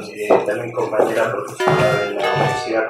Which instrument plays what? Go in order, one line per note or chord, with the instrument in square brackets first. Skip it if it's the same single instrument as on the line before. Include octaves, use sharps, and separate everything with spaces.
[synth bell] F#4 [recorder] D#5 [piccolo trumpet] F5
[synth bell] A#4 D#5 D6 [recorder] F#5 [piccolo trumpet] A5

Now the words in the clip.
eh, también compañera profesora de la Universidad